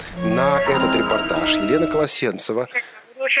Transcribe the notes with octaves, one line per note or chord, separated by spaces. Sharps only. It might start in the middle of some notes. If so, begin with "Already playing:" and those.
F3 C#5
G#3 C4 E4 A#5 F6
D#4 E4
D#4 E5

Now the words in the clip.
на этот репортаж. Елена Колосенцева.